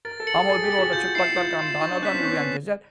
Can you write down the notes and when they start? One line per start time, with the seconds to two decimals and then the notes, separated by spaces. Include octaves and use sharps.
0.05 A#4 A6
0.20 A4
0.27 C#7 F#7
0.34 G#4
0.49 G#4 A6
0.64 G4
0.71 C#7 F#7
0.79 F#4
0.93 F4 G6
1.15 E4 C7
1.18 E7
1.36 F4 G6
1.59 F4 C7 E7
1.81 D#4 C#6
1.91 D4
2.02 C#4 F#6 B6 E7
2.14 C4
2.25 B3 C#6